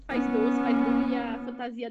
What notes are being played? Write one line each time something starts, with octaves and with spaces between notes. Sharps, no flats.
B3 C#4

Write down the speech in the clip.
faz doce, faz bolo e a fantasia